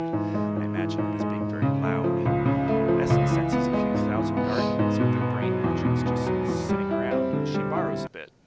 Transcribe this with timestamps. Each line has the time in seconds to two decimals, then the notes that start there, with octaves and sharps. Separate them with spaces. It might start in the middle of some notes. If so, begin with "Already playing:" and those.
Already playing: E3
0.13 G#2
0.34 G#3
0.56 G#2
0.76 E3
0.98 G#2
1.20 G#3
1.41 G#2
1.62 C#3
1.83 A3
2.04 F3
2.26 C#2
2.46 C#3
2.68 A3
2.88 F3
3.10 C#2
3.31 E3
3.52 B3
3.73 G#3
3.94 G#2
4.16 E3
4.37 B3
4.58 G#3
4.79 G#2
5.00 B2
5.21 B3
5.42 F#3
5.64 E2
5.85 B2
6.06 B3
6.27 F#3
6.48 E2
6.69 G3
6.91 E4
7.11 C4
7.33 D3
7.54 G3
7.75 E4